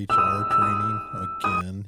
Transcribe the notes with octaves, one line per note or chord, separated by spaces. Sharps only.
E6
D#6
E6
D#6
D#6